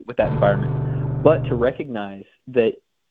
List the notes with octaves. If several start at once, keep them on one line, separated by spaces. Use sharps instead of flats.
D1 B2 D3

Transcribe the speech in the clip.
with that environment, but to recognize that